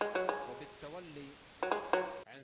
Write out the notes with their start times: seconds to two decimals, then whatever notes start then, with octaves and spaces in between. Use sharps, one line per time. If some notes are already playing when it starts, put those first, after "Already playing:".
0.01 G#3
0.15 F#3
0.29 G#3
1.63 F#3
1.71 G#3
1.93 F#3